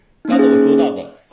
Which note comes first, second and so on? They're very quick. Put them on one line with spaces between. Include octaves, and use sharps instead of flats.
D#4 A#3 C#4 C5 G#4